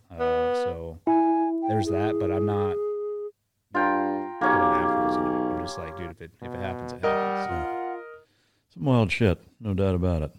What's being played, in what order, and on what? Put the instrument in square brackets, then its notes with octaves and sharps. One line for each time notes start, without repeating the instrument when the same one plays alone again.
[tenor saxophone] B3
[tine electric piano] E4 [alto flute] G#5
[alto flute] G5
G#4
[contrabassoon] G2 [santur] F4 G5 A#5
[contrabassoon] B1 [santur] A#3 C#4 G4
[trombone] B2
[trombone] G3 [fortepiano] A#4 D#5 [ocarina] F#5
[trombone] F4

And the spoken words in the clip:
Uh, so there's that, but I'm not, you know, going after those individuals. I'm just like, dude, if it if it happens, it happens. Yeah. Some wild shit, no doubt about it.